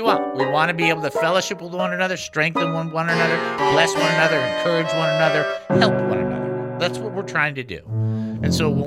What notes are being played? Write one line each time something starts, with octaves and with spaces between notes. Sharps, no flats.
C#4 D4 G4 B4 D5 F#5
G4 G#4 C5 G#5 A#5 B5
G#4 G#5
A#4 E5 C6
D#5
C#4 A#4 B5 D#6
C3 F3 A#3 G#4
C#3 G4 B5
F3 B3 D4 D#5
C#5 E5
G3
G1 B2
A2
F1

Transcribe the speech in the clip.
want. We want to be able to fellowship with one another, strengthen one, one another, bless one another, encourage one another, help one another. That's what we're trying to do. And so when